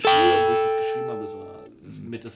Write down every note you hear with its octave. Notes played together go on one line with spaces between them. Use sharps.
A4 G5